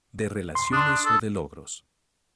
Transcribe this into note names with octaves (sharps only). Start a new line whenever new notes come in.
C6
D4 C6 D#6
A4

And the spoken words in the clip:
de relaciones o de logros.